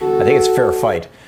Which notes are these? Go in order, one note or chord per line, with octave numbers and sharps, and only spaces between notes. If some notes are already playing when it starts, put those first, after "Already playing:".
Already playing: E2 D3 G3 B3 F#4 A4